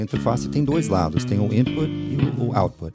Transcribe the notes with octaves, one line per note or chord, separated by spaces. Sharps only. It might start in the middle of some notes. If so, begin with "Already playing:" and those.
C#2
D#3 A3
B2
G1 F3 D4
A#2 C#3